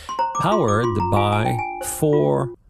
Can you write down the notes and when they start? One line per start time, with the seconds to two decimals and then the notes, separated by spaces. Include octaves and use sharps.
0.09 C6
0.19 C5 A#5
0.35 D6
0.51 F4 C6
0.68 D6
0.84 F4 C6
1.00 A#5
1.16 F4 G#5
1.32 G#5
1.45 D4 G5
1.59 G#5
1.81 C5
2.13 F4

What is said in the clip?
powered by four